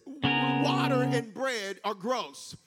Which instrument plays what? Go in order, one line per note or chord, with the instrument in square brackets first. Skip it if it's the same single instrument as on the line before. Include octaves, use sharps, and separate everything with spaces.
[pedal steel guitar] C#3 B3 A#4 G#5 A#5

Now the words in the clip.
Water and bread are gross.